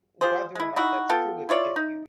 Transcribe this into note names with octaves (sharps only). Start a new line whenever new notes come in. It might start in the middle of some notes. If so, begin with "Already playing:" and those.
F4 G4 G#4 C5
G#3 E4
D#4 E4 F#4
B3 F4 A4 G5
E4 F4 C#5 D5
D#4